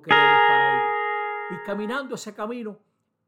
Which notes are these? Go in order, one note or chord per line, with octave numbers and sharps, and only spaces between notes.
G#4 A#4